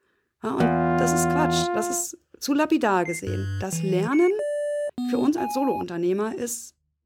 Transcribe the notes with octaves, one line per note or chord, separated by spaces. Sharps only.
E2 F4
C7
G2
E3
C#7
D5
B3
G#5